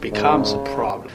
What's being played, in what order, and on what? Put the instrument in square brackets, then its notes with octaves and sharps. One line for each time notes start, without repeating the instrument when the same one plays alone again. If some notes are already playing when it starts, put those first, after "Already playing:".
[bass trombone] G#2 [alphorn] C#3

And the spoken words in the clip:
becomes a problem.